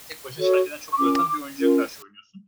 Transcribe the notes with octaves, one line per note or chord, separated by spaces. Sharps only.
F#4 A4 C#5
C#6
C#4 F4 A#4 D6
C#4 F4 A#4